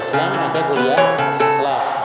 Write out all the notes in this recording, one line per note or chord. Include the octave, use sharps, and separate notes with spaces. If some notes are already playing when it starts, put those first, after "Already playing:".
Already playing: A4
C#3
E3
C#3
B3 B4
E3 C#5
C#3 A4
C#3 A4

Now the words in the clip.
Islam, ada kuliah akhlak.